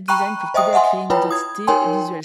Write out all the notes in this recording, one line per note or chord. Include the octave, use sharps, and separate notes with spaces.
G5 A#5 B5 C#6 F#6 D#7
C5 D#5 E5 G5 D#6
D#5 E5 F#5 G#5 C6
E4 F4 B4 C#5 G5 B5
D#6 G#6
D#4 A#4 C#5 G5 G#5 C6